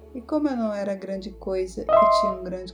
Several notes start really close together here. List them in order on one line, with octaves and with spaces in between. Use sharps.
D#5 E5 C6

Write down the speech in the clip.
E como eu não era grande coisa e tinha um grande